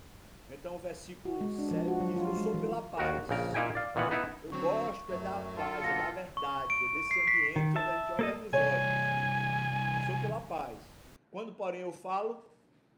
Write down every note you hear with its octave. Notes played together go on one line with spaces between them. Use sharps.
F#4
G#3
D4
F3
F#4
F#3
F4
G#3
E3
D#2 F#4 A#4
A#1 C#3 A#4
A#2 A#3 D#4 E4 G5 G#5
D5 F5
A#2 D#3 E3 B3 F#5
B3 D#4 E4
D3 F#3 C4 C#6
F#2 F#3 A3
F4 A4
B2 D3 A#3 A5 A#6 C#7
C#6
D7
C7
B6
D#3
E5 A5
A#3 A4 D#5
C2 E3 C#5 G#5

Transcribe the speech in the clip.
Então o versículo 7 diz: Eu sou pela paz eu gosto é da paz, é da verdade, é desse ambiente onde a gente olha nos olhos. Eu sou pela paz. Quando, porém, eu falo,